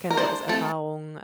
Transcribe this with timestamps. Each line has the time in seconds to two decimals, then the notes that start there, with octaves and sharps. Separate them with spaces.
0.11 A#4
0.17 E3 G3 D4 C5
0.48 F3 A3 C4 A4